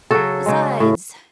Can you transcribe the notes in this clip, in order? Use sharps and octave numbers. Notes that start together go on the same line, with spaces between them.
C#3 F#3 F#4 A4
C#3 G#3
A2